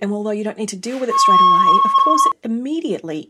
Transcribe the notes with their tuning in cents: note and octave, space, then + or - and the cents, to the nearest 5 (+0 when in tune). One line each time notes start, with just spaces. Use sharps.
C#6 -25